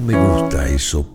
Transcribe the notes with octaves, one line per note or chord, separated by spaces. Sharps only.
E3 C#4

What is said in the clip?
me gusta eso